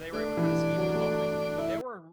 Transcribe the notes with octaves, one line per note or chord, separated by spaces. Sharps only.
A3 D4
E3
F#3
A3
E4